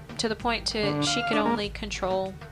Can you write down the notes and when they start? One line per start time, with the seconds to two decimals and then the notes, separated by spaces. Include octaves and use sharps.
0.83 D3
1.07 F5
1.33 D4
1.46 A#3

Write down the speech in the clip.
to the point to she could only control